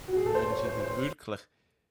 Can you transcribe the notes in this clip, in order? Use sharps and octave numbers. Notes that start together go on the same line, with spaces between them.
F#4
G#4
A4
C5
C#5
C5
C5